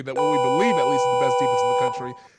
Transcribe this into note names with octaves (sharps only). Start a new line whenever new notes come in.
B4 G5 B5